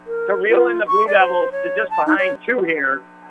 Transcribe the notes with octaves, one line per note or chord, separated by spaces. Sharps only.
A#4
F4
C#6
D5
C5
C#5
A5
D#4
C#5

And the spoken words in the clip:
to reel in the Blue Devils to just behind two here,